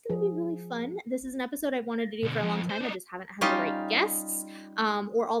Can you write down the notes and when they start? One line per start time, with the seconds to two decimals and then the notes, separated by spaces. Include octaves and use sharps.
0.10 F3 G#4
2.23 B2 D3
2.43 F2
2.70 C5
2.82 D4 D#4
3.41 G3 C#4 D#4 F4 G4 D#5